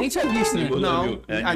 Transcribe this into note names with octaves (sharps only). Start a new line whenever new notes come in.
C5
A5
A4
G#4